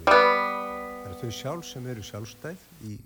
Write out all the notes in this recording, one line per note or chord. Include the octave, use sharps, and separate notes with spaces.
G3 B3